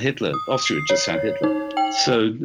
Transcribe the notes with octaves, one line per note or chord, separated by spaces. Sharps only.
D#6
C7
C#5
D#4
G5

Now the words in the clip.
Hitler. Austria just had Hitler. So